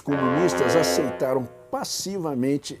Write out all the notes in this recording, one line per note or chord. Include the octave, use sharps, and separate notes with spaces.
F2 D5
C6
G5
F2 F#4
B4
D#5